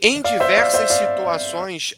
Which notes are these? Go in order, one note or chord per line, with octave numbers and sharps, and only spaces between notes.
D5 F5
C5 E5
D5 F5
C5 E5
D5 F5